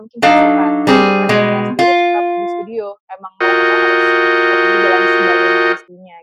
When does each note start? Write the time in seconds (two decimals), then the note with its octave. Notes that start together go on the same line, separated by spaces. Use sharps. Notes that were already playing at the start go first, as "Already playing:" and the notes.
0.22 F#3 D4 D#4 A4 F5
0.87 G3 C4 G#4
1.29 B2 G#3
1.79 F4
3.41 F4 F#4 A#4 D#5 G5 C#6